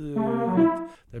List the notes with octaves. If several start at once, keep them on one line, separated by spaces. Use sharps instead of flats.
A3
A#3
A#3
F#3
E4